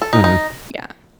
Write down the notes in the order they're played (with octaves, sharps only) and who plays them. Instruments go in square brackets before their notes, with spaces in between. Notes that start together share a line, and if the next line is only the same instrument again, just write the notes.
[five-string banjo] A4
D#4
D#4